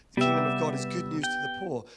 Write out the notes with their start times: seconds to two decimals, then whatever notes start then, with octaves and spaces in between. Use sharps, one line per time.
0.17 C3 G3 B3 G4 E5
1.23 G5